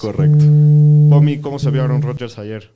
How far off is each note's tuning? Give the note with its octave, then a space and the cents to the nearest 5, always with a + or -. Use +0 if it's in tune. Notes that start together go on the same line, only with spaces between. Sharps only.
D3 +25
D3 -35